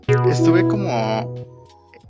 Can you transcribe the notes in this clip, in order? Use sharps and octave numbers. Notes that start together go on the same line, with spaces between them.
B2 G#4
F#4
E4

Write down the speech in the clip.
estuve como...